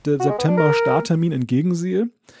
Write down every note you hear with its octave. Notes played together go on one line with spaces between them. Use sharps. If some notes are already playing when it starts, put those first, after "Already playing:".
F#4
G#3
B3
D4
A#4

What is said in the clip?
September-Starttermin entgegensehe.